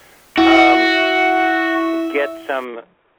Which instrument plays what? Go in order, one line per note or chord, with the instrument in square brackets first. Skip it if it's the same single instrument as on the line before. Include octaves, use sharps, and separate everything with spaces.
[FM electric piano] E4 [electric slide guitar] F#4 [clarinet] E5